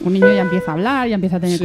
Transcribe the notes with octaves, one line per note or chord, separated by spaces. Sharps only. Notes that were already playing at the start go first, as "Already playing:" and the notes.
B4